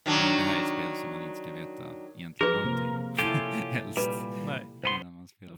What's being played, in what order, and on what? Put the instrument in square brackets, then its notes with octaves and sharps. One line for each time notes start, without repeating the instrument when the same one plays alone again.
[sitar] D#3 F#3 D4
[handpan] F3 [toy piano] G#4 B4 [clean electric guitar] A#4
[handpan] C3 A#3 C5
[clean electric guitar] C#4 F4 G4 [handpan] E4 A4
[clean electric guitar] A#2 G3 [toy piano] B4
[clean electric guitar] C2 B3 C6 [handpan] C5